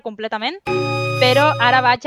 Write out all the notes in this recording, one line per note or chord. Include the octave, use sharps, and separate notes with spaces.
A#2 D3 F#4 C#5 G#5 D#6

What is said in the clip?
completament, però ara vaig